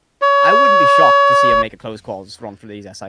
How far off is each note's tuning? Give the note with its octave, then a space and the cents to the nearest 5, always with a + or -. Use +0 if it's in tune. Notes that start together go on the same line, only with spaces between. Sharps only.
C#5 +25